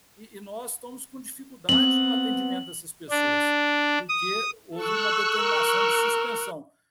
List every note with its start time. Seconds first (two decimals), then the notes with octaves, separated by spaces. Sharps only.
1.69 B3 C4 F#7
3.10 D4
4.09 D#6
4.75 A4 C#6 E6 F#6
5.40 A#4